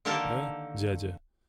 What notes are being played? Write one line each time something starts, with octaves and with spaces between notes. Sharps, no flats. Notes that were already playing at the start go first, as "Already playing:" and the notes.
D3 D#3 A#3 G4 A4 A#4